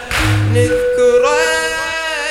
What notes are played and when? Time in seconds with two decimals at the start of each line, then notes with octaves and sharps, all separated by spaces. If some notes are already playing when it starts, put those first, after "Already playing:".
0.21 G#2
0.69 B4